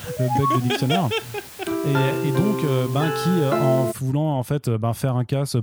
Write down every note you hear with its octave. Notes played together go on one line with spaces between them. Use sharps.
B4
D#5
G#5
C#6
B3
C#4
F5
E4 G4
C3 A5 F6
C4 G4
A4 G#5 E6 F#6
A3 F4 E5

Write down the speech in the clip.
Le bug de dictionnaire. et, et donc, euh, ben, qui, euh, en voulant en fait ben, faire un casse